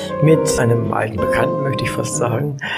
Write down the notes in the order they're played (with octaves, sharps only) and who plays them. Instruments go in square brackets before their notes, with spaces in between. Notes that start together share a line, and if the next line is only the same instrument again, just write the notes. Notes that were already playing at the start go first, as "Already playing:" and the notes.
Already playing: [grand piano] F#2 D#3 G#3 [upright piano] C#5
[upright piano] C5
[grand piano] D3 G3 C4 [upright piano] B4
[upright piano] A#4
B4
[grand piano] A3 C#4 E4 A4 C#5
[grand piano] A#2 F#3 A3 C4 [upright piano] C5
[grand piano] G2 D#3 G#3
D3 F#3 B3 D4